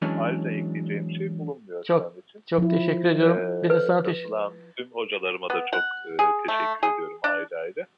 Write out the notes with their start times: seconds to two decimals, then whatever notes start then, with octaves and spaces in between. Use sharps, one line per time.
0.02 E3 F#3 G#3 C#4 D4
2.58 F3 E4
3.70 B4
5.50 B3
5.73 F#5
6.19 G#4
6.48 A3
6.83 G#4
7.24 D4